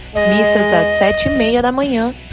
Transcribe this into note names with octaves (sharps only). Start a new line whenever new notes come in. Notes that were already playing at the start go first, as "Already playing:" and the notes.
G#3 D#5